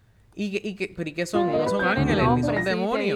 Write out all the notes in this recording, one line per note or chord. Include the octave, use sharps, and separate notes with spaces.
F4
D#5
B4
G6
D2
D#2
B2
D4
A#6